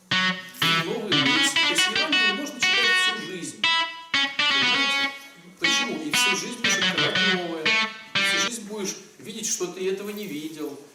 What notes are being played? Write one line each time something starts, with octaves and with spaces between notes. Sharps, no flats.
F#3
E3
D3
B3
C#4
E4
D4
F#4
G4
F#4
F#4
G4
F#4
E4
C#4
D4
C#4
B3
C#4
C#4
B3
G3
F#3
D3
F#3
A3
G3